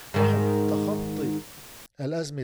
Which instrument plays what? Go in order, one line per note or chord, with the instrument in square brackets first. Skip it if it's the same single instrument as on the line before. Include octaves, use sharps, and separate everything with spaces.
[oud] G#2 D#3